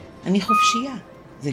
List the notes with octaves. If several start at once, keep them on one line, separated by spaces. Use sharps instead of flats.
D#6